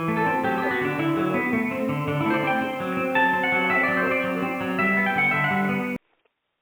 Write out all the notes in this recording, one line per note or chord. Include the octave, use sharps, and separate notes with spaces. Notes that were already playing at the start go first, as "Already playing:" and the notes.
Already playing: E3
A3
A4
C4
F#3 G4
B3 G4
F#4
D3 D4
D3 E4
F#3
B3
A3
C4
D3
D3 D4
E4
A3 C5
D5
C4 G5
C4
F#3
C4
F#3 A5
C4
F#5
F#3
C4 E5
F#3 D5
C5
C4 D5
F#3
C4
F#3
G3 E5
B3
G5
D3 F#5
D3 E5
F#5
G3
B3